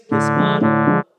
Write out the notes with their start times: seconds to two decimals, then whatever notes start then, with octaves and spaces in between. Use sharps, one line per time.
0.11 A2 D3
0.36 F3 G#3
0.61 A2 D3
0.87 F3 G#3